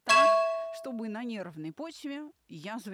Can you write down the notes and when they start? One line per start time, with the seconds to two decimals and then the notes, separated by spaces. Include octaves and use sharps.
0.09 E5 C#6 G#6 E7